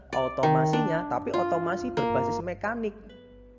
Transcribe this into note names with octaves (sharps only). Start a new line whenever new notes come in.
D5
D#3
D4
F4
A#3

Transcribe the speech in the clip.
otomasinya, tapi otomasi berbasis mekanik.